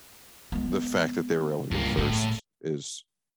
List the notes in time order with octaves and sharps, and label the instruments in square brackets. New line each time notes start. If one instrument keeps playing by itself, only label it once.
[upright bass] G#3 B3
[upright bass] C#2 [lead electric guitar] G2 A#3
[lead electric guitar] A2 [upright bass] D3 G#3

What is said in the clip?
the fact that they were able to get a first is